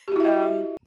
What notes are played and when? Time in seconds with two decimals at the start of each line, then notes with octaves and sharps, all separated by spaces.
0.08 G4
0.12 F#4
0.16 E4
0.20 E5
0.24 D#5